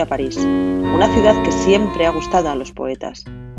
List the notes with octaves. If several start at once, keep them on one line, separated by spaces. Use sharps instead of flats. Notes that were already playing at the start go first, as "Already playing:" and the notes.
F#2 C#4
A3 A#5
F4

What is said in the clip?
a París, una ciudad que siempre ha gustado a los poetas.